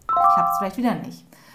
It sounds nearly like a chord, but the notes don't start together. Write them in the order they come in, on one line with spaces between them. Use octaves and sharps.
E6 C6 F5 G5 D6